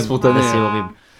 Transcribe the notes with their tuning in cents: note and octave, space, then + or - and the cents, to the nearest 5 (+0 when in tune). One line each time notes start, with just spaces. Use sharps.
G#3 +5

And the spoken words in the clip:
spontané. Là, c'est horrible.